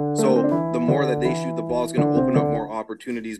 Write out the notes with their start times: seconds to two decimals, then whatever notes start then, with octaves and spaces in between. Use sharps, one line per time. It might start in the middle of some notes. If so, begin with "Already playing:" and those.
Already playing: D3 D4
0.18 A3
0.26 A#3
0.36 C4
0.44 D4
0.51 E3 E4
0.88 D3 D4
1.25 E3 E4
1.97 D3 D4
2.16 C3 C4
2.35 D3 D4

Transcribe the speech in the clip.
So the more that they shoot the ball is going to open up more opportunities.